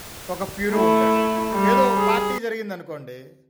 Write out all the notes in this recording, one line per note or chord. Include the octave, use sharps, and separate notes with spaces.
A3 E4
G3
G#4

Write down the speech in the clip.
ఒక ప్యూను ఉంటాడు. ఏదో పార్టీ జరిగింది అనుకోండి